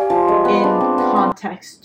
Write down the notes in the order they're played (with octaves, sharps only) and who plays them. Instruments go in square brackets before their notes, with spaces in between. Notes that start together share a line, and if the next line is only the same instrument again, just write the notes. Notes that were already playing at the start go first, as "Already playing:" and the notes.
Already playing: [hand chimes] G4 D5 F5 G#5
[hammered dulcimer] F3
G#3
B3
D4
C4
B3
C4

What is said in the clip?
in context